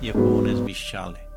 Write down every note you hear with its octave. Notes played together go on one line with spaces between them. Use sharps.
G#2 F#3 B3 F#4